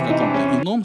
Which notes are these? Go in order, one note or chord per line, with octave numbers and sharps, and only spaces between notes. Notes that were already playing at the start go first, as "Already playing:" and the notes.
Already playing: E2 C3 E3
D#4
D4
C#4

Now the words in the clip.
в каком-то ином